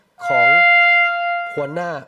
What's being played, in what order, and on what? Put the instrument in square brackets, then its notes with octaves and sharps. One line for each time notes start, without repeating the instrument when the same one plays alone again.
[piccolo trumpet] F5